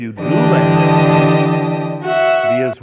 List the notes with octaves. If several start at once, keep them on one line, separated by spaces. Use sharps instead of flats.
D3 E3 D4 G4 D#5
F#4 E5